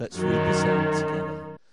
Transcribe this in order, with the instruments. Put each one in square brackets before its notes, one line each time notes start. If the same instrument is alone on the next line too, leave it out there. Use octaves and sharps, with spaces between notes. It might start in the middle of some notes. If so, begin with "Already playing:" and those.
[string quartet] F#2 D#3 F#3